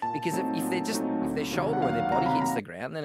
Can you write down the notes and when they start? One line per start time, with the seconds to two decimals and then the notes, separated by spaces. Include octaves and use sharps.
0.02 A#2 A5
0.32 F#3 A3 C4 D#4
0.62 A#2
0.92 F#3 A3 C4 D#4
1.22 D2
1.51 C3 D#3 F#3 A#3
1.73 F#5
1.81 D2 F5
2.11 C3 D#3 F#3 A#3 A#5
2.26 B5
2.42 A#5